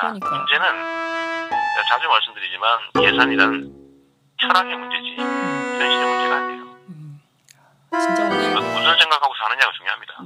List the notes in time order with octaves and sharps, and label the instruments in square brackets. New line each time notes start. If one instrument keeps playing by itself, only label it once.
[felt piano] D6 E6
[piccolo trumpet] E4
[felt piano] G#5 [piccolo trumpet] A5
[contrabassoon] C#2 [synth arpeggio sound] C#4 A4 [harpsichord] B4 G5 D6
[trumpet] B3
[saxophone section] B3 [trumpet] C#4
[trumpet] F#4
[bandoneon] E4 F4 B5
G#2 F3 B3 G4 F#5 G6
A#2 E5 B5